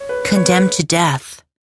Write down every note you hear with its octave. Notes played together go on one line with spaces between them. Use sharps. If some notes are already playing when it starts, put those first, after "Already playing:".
Already playing: C#5
B4
B4
C#5
B4
B4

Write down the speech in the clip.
condemned to death,